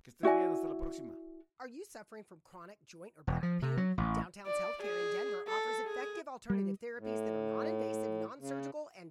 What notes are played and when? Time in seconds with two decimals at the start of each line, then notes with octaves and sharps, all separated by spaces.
0.23 E4 F#4 D5 G#5
3.27 E1
3.43 F3
3.62 C3
3.77 F#3
3.98 A1
4.46 D5
4.83 G#4
5.47 A4
5.85 G#4
6.50 G3
6.98 A2
8.39 C#3